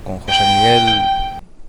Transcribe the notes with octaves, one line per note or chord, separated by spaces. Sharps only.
G5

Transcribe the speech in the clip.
Con José Miguel